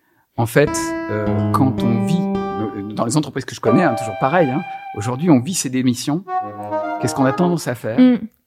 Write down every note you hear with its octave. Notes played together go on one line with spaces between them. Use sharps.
E4
G#2
G3
G4
D5 E5 G5 D6
F#4
G#2
G#2
D#4
F5
D#3
G#4
C#3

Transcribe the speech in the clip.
en fait, euh, quand on vit, dans les entreprises que je connais, hein, toujours pareil, hein, aujourd'hui, on vit ces démissions. Qu'est-ce qu'on a tendance à faire mm.